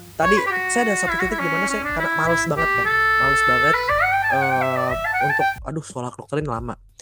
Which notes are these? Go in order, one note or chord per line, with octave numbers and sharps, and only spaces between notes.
C#5
B4
G4
F#4
E4
F#4
E4
C#4
C#4
D4
E4
E4
G4
A4
B4
D5
F#5
G5
A5
G5
F#5
G5
E5
D5
E5
A5
F#5
G5
A5
G5